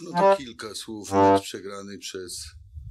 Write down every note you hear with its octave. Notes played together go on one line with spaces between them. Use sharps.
F3
G3
G2